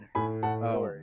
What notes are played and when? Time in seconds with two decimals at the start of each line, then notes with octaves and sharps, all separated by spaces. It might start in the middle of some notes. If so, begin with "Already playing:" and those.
0.15 A2 G#5 B5
0.43 A2 F#5 A5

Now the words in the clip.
oh, worry.